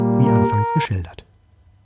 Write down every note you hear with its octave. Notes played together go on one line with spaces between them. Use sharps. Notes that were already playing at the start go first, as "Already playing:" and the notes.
Already playing: A#2 G3 A#3
A#4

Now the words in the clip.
wie anfangs geschildert.